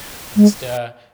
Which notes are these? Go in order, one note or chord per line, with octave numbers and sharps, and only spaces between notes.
G#3